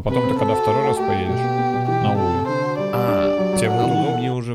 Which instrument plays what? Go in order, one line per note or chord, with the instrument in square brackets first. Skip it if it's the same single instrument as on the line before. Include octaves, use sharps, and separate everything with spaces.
[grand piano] C3 [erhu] B4
[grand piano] C4
[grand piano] C4 [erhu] A4
[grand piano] F#4
A3
F#4
[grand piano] A3 [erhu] G4
[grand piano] A3
[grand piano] B2 [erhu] G4
[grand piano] B3
B3
B2
[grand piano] E3 [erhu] G4
[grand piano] C3
[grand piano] C3 [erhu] A4
[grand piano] C3
[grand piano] D3 [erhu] C5
[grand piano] F#4
[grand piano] G3 [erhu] D5
[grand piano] G3
D4
G4
F#3
F#3
[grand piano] A4 [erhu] F#5
[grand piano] E3
E3
A4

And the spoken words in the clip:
потом ты когда второй раз поедешь? На Луи. А, так Тебе а на Луи удоб- мне уже